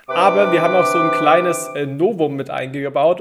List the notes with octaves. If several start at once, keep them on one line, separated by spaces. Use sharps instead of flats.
C3 D4 B4 D6